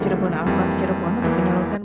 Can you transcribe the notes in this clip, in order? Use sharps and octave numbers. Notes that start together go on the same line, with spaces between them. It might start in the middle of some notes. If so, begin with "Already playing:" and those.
Already playing: D2 C#3 E3 G3 A#3 A4
F2 E3 G3 A#3
E2 E3 A#3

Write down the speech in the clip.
Cirebon Afkot Cirebon untuk menyalurkan